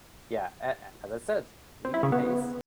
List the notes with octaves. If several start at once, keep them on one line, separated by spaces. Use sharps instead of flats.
C4
E4
C#3
B3